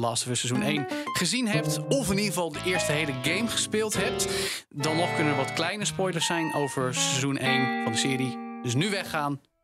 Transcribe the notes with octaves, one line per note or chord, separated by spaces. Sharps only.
G#3
F#4
D4
C6
D3 D#3 C5
A1 E4 C#5
D#5 G#5
G#2 C3 A3
D1 C2 F#3 G3 A#3 F4 C5
A#2 D3 G3 A4 E5 F#5
D#3
A5 A#5
E3
C#4
A#3 G4